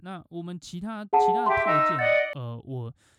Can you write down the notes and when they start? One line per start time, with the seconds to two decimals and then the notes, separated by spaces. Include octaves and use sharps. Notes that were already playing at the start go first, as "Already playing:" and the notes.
1.13 G#4 F#5 A5
1.46 G4 E5 C6
1.65 D#4 E6
1.99 D5 D#5 F#5 A6